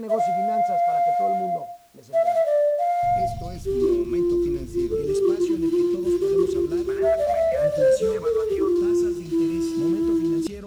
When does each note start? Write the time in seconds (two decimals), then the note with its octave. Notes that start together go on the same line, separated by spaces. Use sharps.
0.09 E5
0.17 F5
2.14 E5
2.25 F5
2.35 E5
2.46 D5
2.79 F5
3.66 G4
3.83 E4
3.87 F4
4.09 F4
4.75 F4
4.91 A4
5.07 G4
5.24 F4
5.40 F4
5.47 E4
5.61 E4
5.72 F4
6.05 F4
6.21 G4
6.37 F4
6.46 G4
6.54 F4
6.70 F4
6.86 G4
7.02 E5
7.19 D5
7.28 F5
7.35 E5
7.53 C5
7.57 D5
7.71 D5
7.79 C5
8.00 A4
8.24 A#4
8.33 A4
8.50 G4
8.59 E4
8.66 F4
9.31 E4